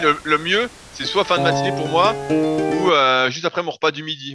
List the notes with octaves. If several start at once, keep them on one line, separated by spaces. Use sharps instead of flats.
A4
C#3
A5
G4
F#5
G#4
D#3
F5
G4
A4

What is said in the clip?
le, le mieux, c'est soit fin de matinée pour moi, ou euh, juste après mon repas du midi.